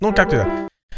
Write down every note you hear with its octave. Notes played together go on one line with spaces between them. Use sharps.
G3 A#4
G3 A#4
E4 F4